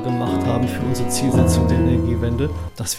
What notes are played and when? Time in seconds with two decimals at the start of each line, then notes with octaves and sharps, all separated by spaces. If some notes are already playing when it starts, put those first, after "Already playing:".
Already playing: B3 E4
0.08 C#5
0.26 F#2 G#3
0.44 B3
0.62 B3
0.81 B2
0.99 B3
1.16 G#3
1.29 F#2
1.34 E2 G#2 E3
1.52 A#3
1.70 E3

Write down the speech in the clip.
gemacht haben für unsere Zielsetzung der Energiewende, dass